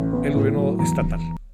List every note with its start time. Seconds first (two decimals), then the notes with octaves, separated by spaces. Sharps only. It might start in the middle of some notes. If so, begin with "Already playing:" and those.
Already playing: A1
0.13 B3
0.35 A2
0.57 F#3
0.79 E2 A#5
1.02 E2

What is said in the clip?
el gobierno estatal.